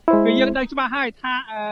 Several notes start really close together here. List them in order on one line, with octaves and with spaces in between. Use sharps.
E4 C5 G#3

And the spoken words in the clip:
គឺយើងដឹងច្បាស់ហើយថា